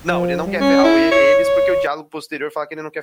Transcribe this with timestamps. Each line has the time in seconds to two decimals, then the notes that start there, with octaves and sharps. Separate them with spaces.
0.07 F3
0.46 G3
0.60 C#4
0.84 E4
1.11 C#5
1.45 C#5